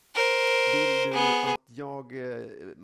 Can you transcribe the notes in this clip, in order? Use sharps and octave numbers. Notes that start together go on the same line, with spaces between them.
A#4 C5
B3 G#4